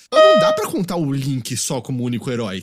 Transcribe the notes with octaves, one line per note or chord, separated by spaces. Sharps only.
D#5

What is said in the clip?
Ou não dá para contar o Link só como único herói.